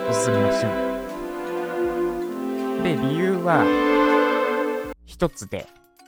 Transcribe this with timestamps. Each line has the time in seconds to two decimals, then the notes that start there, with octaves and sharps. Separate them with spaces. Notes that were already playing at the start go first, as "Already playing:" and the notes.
Already playing: G3 C4 E4 B4
1.03 F3 B3 D4 F4
2.25 A3 C4 G4
3.49 B3 D4 A4 C5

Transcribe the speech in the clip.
おすすめの趣味。で、理由は、一つで、